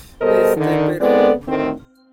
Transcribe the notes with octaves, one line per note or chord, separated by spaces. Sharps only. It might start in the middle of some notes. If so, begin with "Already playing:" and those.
B2 G3 A4 A#4 C5 D#5
D3 D#3
G#3 B3 C4 A4 D5
D2 A2 D#3 C4